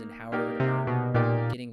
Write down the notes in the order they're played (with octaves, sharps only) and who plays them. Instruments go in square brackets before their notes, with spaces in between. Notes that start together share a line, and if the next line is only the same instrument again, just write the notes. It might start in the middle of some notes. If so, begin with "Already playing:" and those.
Already playing: [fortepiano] A#3 D#4
A#3 D#4 G4 A#4 D5
[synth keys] C3
B2
[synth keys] A#2 [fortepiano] A#3 D#4 G4 A#4 D5